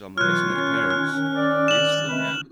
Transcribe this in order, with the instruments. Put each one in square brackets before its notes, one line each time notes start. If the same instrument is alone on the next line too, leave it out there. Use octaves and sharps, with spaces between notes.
[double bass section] B2 E3 F#3 [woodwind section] F4 C#5 [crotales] F6 F#6
[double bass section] D#3 C#4
[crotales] F6
[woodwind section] D5
[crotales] E7 F#7
[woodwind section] G#3 A3 B4